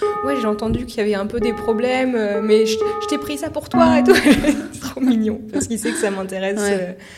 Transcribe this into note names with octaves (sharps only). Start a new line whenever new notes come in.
G#4
G#4
A4
G#4
B3